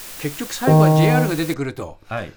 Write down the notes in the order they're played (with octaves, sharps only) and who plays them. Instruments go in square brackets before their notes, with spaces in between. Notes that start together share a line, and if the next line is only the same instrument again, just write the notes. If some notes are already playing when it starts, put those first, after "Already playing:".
[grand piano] D#3